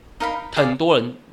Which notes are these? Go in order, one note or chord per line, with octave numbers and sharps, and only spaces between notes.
D#4 A#4 F5 B5
G#4 D5 F5